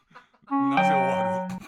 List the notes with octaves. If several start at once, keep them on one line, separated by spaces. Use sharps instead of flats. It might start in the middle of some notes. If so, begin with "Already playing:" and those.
C#4
F#3 G5